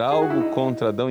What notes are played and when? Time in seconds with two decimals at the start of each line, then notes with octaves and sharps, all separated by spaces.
0.12 G#4
0.22 F#4
0.30 E4
0.40 D#4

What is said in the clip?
algo contra Adão